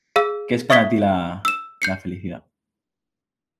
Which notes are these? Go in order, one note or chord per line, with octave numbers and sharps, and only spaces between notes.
G#4 F5 E6
E5 C#6 D#6 G#6 B6 G7
E6 E7
G6 C7 C#7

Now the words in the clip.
¿Qué es para ti la, la felicidad?